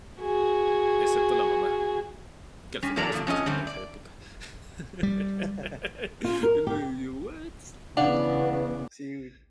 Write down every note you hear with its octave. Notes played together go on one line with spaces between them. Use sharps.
F#4 G#4
G3 C#4
E2 F#3 A#3 A4 D5 A#5
A2 D3 F3
F2 C#4 E4 D#5
D3 G3 A3 C4 C#4
D5
G3
F4
A#4
G4
C#3 E3 B3 D4 F5 F#5